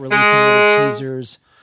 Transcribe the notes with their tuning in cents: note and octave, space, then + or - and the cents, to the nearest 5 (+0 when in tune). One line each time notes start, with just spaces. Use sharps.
G#3 +5